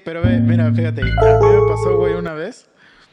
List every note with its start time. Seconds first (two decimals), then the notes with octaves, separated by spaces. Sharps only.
0.24 A2 A#3 C4
1.02 A1 F#6 C7
1.18 A4 E5 F5
1.41 G#4 A4 C#6